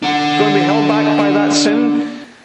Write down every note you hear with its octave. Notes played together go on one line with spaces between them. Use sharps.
D4 F#5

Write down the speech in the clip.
You're going to be held back by that sin